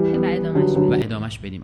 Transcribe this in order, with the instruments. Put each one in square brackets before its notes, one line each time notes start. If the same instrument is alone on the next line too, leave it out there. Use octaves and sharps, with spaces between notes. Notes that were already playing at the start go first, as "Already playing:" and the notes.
Already playing: [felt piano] E3 G3
G3 B3
D3 F#3
D3 F#3